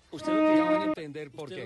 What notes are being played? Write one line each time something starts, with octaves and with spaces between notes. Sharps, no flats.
D#4